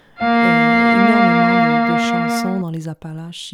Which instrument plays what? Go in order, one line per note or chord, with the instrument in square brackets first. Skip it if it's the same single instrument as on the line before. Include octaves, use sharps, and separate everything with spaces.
[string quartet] A#3 F5